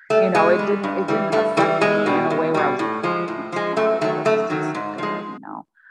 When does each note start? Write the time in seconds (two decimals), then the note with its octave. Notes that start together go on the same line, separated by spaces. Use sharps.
0.10 G3 A3
0.35 B2 G#3
0.59 G3
0.84 G2
1.08 E3 G3
1.32 G2 A3
1.57 E3 A3
1.60 G3
1.81 E2 G#3
2.06 B2 G3
2.30 E2
2.54 B2 G3
2.79 A2
3.03 F3 G#3
3.28 A2
3.52 F3 G#3
3.76 F#2 A3
4.01 D#3 A3
4.04 F#3
4.25 F#2 A3
4.50 D#3 F#3
4.75 G#2
4.98 F3 G#3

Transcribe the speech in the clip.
you know, it didn't it didn't affect me in a way where I was like, oh, I want some more. Like, oh, this tastes so good, you know.